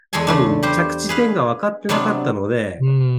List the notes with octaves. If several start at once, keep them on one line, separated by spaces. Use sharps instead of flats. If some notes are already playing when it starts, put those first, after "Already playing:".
E2 G#3 G#4 A4 G#5
C#3 A3 D4
G3 G4 C5
G#4 B4 F5
C3 F#3 B3 D4 F4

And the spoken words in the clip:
多分着地点が分かってなかったので、うん。